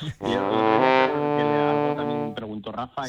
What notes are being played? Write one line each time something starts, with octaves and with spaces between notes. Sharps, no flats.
G2
A2
C3
D3
D3